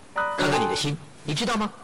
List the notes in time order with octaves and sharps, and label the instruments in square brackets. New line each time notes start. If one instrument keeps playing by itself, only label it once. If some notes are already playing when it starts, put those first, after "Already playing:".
[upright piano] D5 A#5 B5 D#6 F#6
F#3 D4 C#5 F#6
A4 G5 G#5 C6 D#6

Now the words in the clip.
看看你的心，你知道吗？